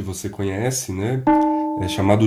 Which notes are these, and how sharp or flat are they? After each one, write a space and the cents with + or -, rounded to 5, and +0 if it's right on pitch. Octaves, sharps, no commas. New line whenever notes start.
D#4 +0 D5 +25 A5 +0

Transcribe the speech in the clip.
você conhece, né, é, chamado